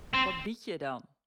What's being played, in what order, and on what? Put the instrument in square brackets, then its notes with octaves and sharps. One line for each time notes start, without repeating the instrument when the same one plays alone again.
[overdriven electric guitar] C4